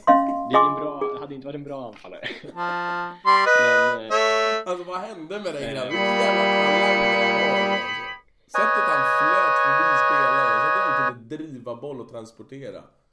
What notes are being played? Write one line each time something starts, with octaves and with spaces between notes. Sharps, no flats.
C#4 D#5 F5 C6
F4 G#4 D#5 G#5 C6 D6
G#4
F3 A5
G3 C6
B4 D#5
A3 C#5 E5
A#2 G3 G4 G#4 B5 C#7
B4 C#5 D#5 G#5